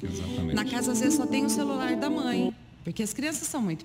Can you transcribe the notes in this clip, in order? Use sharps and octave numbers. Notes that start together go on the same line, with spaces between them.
G3
B3
C3
A3
D4
A3
G3
E4
B3
F#3